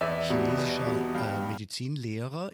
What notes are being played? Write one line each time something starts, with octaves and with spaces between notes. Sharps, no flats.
E2 D5 E5
B2 G3 B3
E2
B2 G3 B3
G2 F5 G5